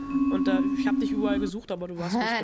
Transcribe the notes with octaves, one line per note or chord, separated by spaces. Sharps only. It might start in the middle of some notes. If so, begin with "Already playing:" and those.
Already playing: C#4
C4
C4
C4
D#4